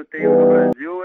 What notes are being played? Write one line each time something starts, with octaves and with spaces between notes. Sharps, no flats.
E3 G3 B3 D#4 G#4